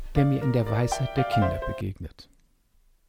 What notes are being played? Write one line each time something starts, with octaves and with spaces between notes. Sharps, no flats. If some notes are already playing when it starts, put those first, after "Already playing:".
D5 F5
A#4 D5
A#4 D5
E5 G5
D5 F5
F5
C5 E5
C5